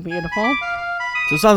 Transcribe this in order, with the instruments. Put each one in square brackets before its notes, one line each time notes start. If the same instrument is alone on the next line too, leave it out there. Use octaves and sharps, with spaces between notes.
[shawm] G#5
B5
D6
F5
F5
B5
D#6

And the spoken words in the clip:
beautiful. So it sounds